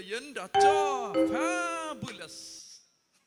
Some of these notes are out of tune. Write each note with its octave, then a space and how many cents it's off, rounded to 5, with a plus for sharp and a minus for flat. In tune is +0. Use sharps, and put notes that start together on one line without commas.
G4 +45 G5 +0
E4 -25 C5 +10